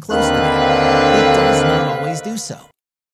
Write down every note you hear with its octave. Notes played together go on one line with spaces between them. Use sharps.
D#2 D3 D#3 C4 B4 F5 F#6